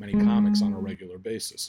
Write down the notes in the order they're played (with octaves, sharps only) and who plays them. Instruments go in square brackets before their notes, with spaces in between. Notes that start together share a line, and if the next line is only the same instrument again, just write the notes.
[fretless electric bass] G#3